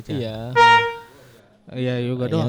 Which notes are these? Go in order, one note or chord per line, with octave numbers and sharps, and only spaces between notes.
A#4